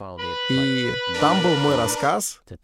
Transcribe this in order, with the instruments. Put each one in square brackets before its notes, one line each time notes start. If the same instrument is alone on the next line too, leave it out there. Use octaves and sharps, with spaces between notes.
[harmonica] B4 B5
[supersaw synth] D4 A#4